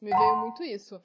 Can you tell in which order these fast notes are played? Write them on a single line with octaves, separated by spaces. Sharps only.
F#5 A#5 C6